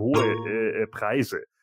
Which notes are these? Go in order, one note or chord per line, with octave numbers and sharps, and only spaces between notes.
A2 A#3 F4 C#5 A#5 G#6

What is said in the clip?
hohe äh, Preise.